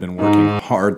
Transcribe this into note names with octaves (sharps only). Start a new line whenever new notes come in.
G#2 D#4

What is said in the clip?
been working hard